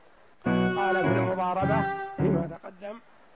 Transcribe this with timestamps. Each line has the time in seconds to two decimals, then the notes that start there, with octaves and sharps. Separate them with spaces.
0.46 B1 B2 F#3 B3 E4 F#4
1.04 A#2 A#3 C#4 E4
1.61 F#2 C#3 E3 G4
2.18 D2 D3 F#3 C#4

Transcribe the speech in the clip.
قال في المضاربة فيما تقدم